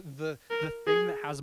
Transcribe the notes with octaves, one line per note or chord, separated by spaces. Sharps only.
A#4
G#4